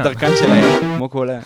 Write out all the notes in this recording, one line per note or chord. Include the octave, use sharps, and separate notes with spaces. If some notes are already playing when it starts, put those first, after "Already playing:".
G4 A#4
G#3 C#4 D4
B3 C#4 E4 G4 A#4
E3